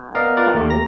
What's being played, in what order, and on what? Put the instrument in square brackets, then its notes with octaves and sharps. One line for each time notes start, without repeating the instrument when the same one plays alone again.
[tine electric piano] B3 A#4 D5 D#5 F5
F4 A#4 B4 D5
D#2 A3 G4
A#5 A#6